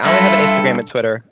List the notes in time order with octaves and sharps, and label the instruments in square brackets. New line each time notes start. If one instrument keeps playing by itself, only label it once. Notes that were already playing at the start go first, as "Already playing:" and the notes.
[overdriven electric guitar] G2 [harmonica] E4 F4 B4 [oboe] A4 [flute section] E5